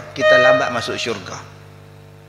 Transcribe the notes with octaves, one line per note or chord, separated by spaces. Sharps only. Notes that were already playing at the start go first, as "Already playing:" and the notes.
D#5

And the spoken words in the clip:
kita lambat masuk syurga?